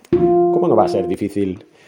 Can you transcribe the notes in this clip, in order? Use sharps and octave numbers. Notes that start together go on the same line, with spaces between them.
F4